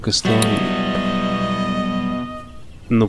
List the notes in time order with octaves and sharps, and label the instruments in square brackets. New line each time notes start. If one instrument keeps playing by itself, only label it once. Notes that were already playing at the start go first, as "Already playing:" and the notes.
[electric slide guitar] B2 B3 E4 [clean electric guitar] F#3 G3 F#4 [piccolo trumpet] D#5